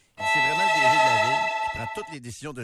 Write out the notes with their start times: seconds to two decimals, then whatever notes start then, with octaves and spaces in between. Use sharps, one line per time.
0.18 E5 A5